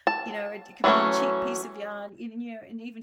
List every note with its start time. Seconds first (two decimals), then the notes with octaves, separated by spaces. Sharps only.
0.07 A5
0.84 E3 F#3 G#3 A3 C#4